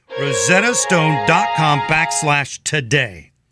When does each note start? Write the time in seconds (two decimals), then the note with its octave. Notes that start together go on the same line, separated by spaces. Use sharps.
0.10 A#4 C5 C#5 G#6
0.81 G#4 F5 A#5